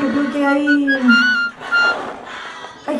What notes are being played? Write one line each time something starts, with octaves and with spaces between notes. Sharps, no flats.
F6
F#6
G#6
F6
F#6
F6
F6